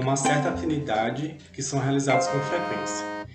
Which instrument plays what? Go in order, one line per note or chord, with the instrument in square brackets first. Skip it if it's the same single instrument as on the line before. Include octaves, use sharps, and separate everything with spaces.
[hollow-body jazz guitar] C4 A4 G5
[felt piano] C5 F5 C7
[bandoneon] G#2 D#4 D#5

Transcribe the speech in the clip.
uma certa afinidade que são realizados com frequência.